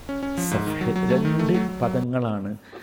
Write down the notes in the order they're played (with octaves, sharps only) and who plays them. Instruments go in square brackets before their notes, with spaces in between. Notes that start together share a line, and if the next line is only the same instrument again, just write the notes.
[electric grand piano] C#4
C#4
F3
G#2
D#3
F#3
F#3
A3
D#3
A3
F#3
F#3
F#3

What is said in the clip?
സഫഹ് രണ്ട് പദങ്ങളാണ്